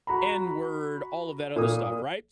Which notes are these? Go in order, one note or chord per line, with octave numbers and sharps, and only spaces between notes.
F#4 A#5 B5
A#2 A#3 D#6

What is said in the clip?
N word, all of that other stuff. Right.